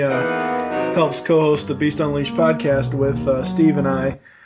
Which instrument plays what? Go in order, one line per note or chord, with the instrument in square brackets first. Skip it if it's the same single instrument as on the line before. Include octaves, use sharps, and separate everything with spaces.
[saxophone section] E2 E3 A#3 B3 D#4 F#5
C3 F#3 B3 D#4
[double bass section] G2
C#2
A#3
B1
D#2
F#3
E2